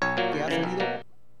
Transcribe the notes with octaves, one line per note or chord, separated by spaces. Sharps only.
B1 C#5
A#2 F#3 A#3
D#2
C#3 E3 A#3
B1
B2 F#3 A#3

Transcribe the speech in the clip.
que ha salido